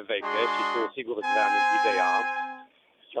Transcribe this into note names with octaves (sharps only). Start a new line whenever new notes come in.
G#3 D4 F#4 G#4 C6
C4 G#5